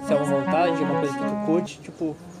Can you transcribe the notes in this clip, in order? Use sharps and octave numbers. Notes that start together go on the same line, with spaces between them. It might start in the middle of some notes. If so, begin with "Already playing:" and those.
Already playing: C#4
G#3
F#3
F#3
E3
F#3
E3
G#3